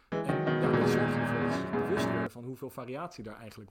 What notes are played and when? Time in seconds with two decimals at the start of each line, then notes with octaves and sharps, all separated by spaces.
0.12 E3 G#3
0.29 D#3 F#3
0.46 B2 D#3
0.64 G#2 B2
0.73 A#2
0.81 E2 G#2
1.41 E2
1.51 F#2
1.73 E2 G#2
1.97 F#2 A#2